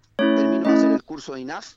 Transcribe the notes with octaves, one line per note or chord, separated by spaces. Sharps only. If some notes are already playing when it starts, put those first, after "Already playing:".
A3 C#4 E4 C#5
A3 C#4 E4 D#5